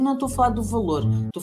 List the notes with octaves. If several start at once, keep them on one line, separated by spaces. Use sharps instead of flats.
F#1
A2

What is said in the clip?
não estou a falar do valor, estou